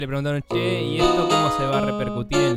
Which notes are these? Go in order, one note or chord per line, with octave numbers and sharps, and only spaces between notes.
A#1
F3 B3 D#4 F#4
D#4 G#4 B4 F5 A#5 C#6
G#3
C#4 D4 F4 F5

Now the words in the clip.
le preguntaron, che, ¿y esto cómo se va a repercutir en